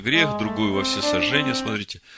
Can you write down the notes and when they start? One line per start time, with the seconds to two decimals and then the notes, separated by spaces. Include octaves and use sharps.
0.15 G#3
0.44 A3
0.73 C4
1.03 D4
1.32 C4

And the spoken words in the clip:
грех, другую во всесожжение. Смотрите,